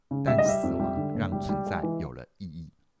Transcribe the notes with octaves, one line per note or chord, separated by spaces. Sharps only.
C#3
G3 E5
D#5
G3 E5
F2
G3
D3
F#1
G3
G3
G#3
E3